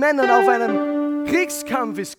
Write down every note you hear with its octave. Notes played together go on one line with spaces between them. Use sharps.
G4
D4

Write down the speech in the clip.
Männern auf einem Kriegskampf ist,